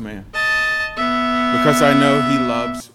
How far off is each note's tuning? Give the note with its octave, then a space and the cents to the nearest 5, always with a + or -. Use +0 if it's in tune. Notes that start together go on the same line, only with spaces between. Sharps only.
D#5 +10 A5 +0
B3 +0 E5 +0